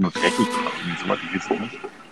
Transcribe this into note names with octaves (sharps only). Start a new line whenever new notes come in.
A3 B3 B4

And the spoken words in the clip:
nur dreckig oder irgendwie sowas, ich weiß nicht.